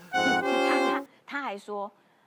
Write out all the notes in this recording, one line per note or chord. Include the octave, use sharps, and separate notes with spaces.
F2 G#2 C4 F#5
C#4 F4 G4 C5